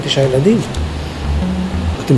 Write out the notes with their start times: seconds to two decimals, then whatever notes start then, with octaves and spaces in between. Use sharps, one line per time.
0.24 C3
0.76 D#2
1.24 D2
1.42 F#3
1.73 E2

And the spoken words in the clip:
תשעה ילדים. אתם